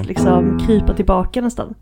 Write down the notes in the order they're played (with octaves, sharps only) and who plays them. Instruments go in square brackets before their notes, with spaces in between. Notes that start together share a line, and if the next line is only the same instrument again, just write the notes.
[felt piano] E2